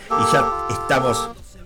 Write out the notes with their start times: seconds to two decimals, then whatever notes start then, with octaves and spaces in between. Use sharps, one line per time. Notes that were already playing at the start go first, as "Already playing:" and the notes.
0.10 A#3 G4 A4
0.51 F4
0.94 A#3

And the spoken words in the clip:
Y ya estamos